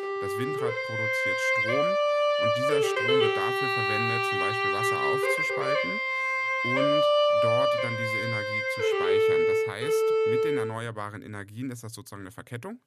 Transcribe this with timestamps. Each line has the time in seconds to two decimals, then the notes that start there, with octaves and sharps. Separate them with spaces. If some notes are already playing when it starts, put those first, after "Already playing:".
Already playing: G4
0.58 A4
0.67 C5
1.69 D5
2.70 A4
2.83 G4
2.96 C5
3.08 A4
3.21 G4
5.24 C5
5.37 C5
5.50 G4
5.62 D5
5.75 C5
6.77 D5
7.79 C5
8.80 A4
8.92 G4
9.04 A4
9.81 A4